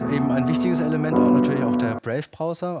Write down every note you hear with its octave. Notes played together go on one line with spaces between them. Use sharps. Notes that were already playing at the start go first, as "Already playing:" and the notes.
Already playing: E2 B2 A3
G1 G2 F#3 B3